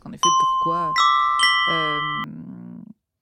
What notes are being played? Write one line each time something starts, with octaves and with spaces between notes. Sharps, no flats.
C6
D6 E6 B6
B6 F#7 G7